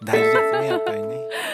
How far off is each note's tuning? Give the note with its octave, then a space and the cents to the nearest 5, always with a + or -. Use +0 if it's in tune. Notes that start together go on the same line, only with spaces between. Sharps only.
A4 +0 E5 +0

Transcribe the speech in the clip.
大事ですねやっぱりね。